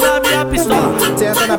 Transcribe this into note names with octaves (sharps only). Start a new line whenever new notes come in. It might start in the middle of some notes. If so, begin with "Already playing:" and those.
Already playing: C4
C3
A3
C3